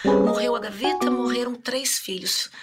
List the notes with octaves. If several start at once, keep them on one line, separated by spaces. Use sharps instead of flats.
G3 C4 C#4 G#4 B4
G#4 D#5
F#4 G#5
B3 F#4 D6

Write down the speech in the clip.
Morreu a Gavita, morreram três filhos.